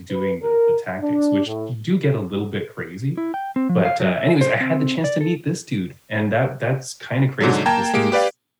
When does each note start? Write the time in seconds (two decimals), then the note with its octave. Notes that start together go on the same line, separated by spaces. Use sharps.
0.11 B4
0.42 A#4
1.00 D4
1.46 A2
3.17 E4
3.34 G5
3.56 C4
3.69 F3
3.85 F5
4.00 F#3
4.16 E5
4.41 C5
4.61 C4
5.04 D5
5.21 A4
7.41 G#2 D3 F#3
7.66 A#3 G5 A5 A#5 G#6 E7
7.94 G#3 A#3 G4 D7
8.12 G4 B4 D5 F5 G5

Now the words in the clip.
doing the the tactics which do get a little bit crazy. But uh anyways i had the chance to meet this dude. And that that's kind of crazy because he's